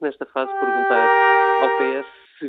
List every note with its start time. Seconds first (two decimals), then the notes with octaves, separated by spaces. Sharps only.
0.46 G4
0.95 A#4